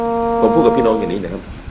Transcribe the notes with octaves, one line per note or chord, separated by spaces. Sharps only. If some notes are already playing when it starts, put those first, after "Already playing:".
Already playing: A#3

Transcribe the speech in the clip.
ผมพูดกับพี่น้องอย่างนี้นะครับ